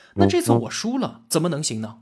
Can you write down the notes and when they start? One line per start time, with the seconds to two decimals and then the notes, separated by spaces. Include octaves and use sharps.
0.18 G2
0.47 A#2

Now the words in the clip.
那这次我输了，怎么能行呢？